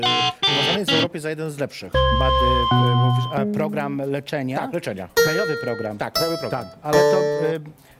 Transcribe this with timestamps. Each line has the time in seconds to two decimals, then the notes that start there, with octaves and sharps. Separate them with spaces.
0.03 F#5 C6
0.43 G4 A4
0.88 A#2 C#4
1.94 C2 C5 C6 G#6
2.71 B2 F#5
3.37 G#3
5.17 A#4
6.16 E5
6.93 D3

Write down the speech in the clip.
e, uważany jest w Europie za jeden z lepszych. Bady, e, mówisz, a program leczenia? Tak, leczenia. Krajowy program. Tak, krajowy program. Tak, ale to